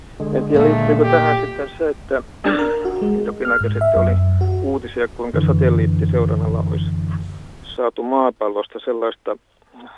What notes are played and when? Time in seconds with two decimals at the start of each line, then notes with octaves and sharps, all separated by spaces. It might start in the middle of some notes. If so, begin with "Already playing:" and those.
0.20 D3 G#3
0.54 A#2 A3 A#3
1.02 G4
2.46 D4
2.59 A#4
2.85 F#4
3.02 G#3
3.45 F6
3.61 G#2
3.81 E5
3.96 F#2
4.41 F#4
5.34 F#2 D3 E3